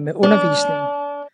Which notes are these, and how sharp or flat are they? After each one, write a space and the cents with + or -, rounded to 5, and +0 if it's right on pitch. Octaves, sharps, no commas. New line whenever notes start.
D4 -35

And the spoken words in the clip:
med undervisning.